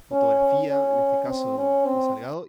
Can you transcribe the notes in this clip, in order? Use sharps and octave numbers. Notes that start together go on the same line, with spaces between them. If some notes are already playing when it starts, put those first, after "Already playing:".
C#4
C#4
C4
C#4
C4